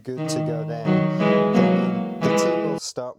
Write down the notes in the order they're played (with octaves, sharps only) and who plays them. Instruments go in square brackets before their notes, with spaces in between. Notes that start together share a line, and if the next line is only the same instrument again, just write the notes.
[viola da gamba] D#3
D#3 F#3
E3 G#3
F#3 A#3
E3 G#3